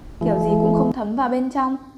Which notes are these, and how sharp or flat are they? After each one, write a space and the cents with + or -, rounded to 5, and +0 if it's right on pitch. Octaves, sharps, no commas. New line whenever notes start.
E3 +35 A3 -45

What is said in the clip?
kiểu gì cũng không thấm vào bên trong,